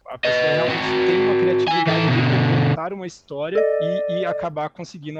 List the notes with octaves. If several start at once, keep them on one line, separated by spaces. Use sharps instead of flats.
B4 D#5
C4 F#4
E4 G#5
E3 A4
B2 D3
A4 D5 D#5